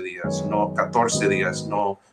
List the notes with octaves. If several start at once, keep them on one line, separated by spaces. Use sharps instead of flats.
F#2 D#3 G#3 B3 C#5
G#2 D#3 F#3 B3 D#5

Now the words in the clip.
días, no 14 días, no,